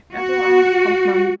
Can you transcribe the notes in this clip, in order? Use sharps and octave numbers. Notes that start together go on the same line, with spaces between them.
F#4